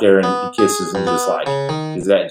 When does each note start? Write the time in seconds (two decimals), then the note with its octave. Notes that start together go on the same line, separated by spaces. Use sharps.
0.23 B3
0.58 G#4
0.95 G2
1.07 B3
1.46 C#3
1.69 D#3